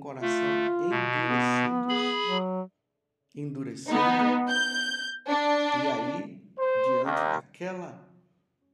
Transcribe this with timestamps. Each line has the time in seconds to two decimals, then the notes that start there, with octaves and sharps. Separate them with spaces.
0.21 A3 F4
0.90 B2
1.27 B3
1.89 G#4 B5
2.25 F#3
3.88 B3 D#4
4.49 G6
5.29 D4
6.59 C5
7.04 D#2